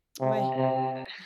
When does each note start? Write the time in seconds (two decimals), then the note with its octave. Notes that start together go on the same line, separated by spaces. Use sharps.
0.21 C3
0.57 C3